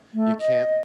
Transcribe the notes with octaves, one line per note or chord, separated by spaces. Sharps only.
A3
D#5